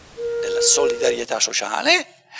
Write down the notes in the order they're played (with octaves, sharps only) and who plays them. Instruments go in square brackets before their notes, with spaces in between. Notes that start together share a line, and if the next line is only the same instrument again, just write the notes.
[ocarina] A#4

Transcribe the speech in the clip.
della solidarietà sociale